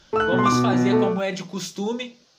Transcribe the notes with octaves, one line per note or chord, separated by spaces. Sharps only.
A3 E6
F#6
B2
C6
D6
B2
B2
A3